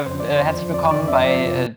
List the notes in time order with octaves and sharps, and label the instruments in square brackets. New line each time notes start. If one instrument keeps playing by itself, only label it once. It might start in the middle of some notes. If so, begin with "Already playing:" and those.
[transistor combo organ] F2 [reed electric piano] C5
[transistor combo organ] D3 [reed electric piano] D5
[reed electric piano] C5
[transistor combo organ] F2
F3
[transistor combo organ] F2 [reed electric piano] D5
[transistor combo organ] D3 [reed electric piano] D5
[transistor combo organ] F2 [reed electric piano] E5
[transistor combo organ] F3 [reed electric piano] D5
[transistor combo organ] C3 [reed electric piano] F4